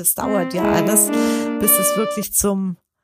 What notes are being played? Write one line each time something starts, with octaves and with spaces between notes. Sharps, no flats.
C4
G#3 E4
A#3 D4
D5